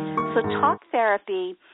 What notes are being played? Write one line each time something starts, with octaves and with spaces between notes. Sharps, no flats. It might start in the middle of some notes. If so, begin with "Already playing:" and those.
Already playing: D#3 G3
A#3 C#6
G#2